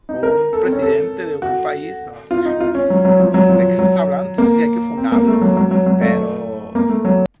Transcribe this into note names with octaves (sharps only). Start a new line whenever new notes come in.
D#4
A#4
A4
C4
C#4
A4
F#4
F4
D#4
F4
C#4
F#3
F#3
F3
F#3
F3
F#3
A#3
C4
A#3
A3
F#3
F#3
F#3
F#3
A3
A#3
A3
F#3